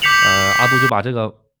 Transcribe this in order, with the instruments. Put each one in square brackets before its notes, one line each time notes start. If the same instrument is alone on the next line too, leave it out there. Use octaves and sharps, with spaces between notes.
[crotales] D6 G6 B6 C#7 F7 F#7